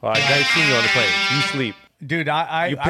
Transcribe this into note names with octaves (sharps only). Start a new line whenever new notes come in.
A#3
C4
A#3
G#3
G3